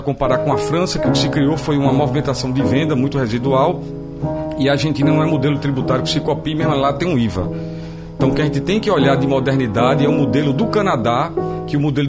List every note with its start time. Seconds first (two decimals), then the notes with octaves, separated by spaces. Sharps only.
0.25 G#2 D#3 D#4
0.51 G#4
0.98 D#4
1.04 C#2 B2 C#4
1.84 C#2 B2
2.60 B3
2.63 G#2 E3 C#4
3.43 E2 C#3 E3
4.22 D#2 D#3
5.02 G#2 D#3 C#4
5.81 E2 D#3
6.60 C#2 B2 D#4
7.40 G#2 E3
8.19 C#2 C#3 E3 C#4
8.99 E2 C#3 E3
9.78 G#2 D#3 B3
9.99 B3
10.05 C#4
10.31 D#4
10.58 G#2 D#3 E4
11.37 G#2 E3 F#4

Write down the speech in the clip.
comparar com a França, que o que se criou foi uma movimentação de venda muito residual, e a Argentina não é modelo tributário que se copia, mesmo lá tem um IVA. Então o que a gente tem que olhar de modernidade é o modelo do Canadá, que o modelo